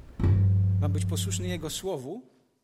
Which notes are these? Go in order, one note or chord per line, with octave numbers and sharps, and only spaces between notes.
G2 F3